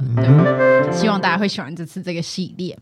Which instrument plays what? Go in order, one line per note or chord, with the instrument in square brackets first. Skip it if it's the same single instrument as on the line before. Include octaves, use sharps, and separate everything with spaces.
[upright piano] C3
D3
C3
[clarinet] D5
C5
[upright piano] D3
F3
G3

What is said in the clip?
嗯、对，希望大家会喜欢这次这个系列。